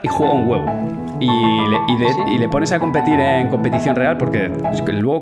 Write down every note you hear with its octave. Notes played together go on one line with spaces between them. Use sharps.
F#2 A5
G#5
C#3 E3 F#5 A5
F#2
D3
A2 E5 G#5
E3
E2
D3
A2 A5 C#6
E3 A5 C#6
G#2 B5 D6
E3 A5 C#6
E2 G#5 B5
D3 A5 C#6
G#2 A5 C#6
E3
G#2
E3
E2 G#5 B5
B2 F#5 A5
F#2 A5
B5
E3 F#5 A5
A2
E3
E2 E5 G#5
B2 E5 G#5
E2
C#3 E3
F#2
C#3 E3
G#2 E5 G#5
E3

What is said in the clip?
y juega un huevo. Y le, y, le, pones a competir en competición real porque luego